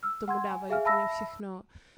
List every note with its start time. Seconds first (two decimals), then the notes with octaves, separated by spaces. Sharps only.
0.03 E6 F6
0.28 F#5 C6 G#6
0.51 G#5
0.70 G#4 E5 F5 G#5 F6
0.85 E5 A5 B5 E6 A#6